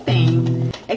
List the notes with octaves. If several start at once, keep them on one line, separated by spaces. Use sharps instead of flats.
B2
E3
C3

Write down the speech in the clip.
tenho é